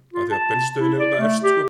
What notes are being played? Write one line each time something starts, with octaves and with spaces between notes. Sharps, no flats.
F4
A5
E4
D5
A3
G4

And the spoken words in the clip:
Af því að bensinstöðin er þarna efst, sko.